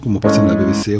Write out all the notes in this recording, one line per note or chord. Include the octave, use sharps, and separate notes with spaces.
G#2 E3 A3 C#4 D#5